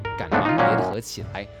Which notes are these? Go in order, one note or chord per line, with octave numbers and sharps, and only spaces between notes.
A#4
G#2 C#3 A3 B3 C4 D4
D#4 F4
A#2 D#3 F3 F#3 A#3 C#4
F#2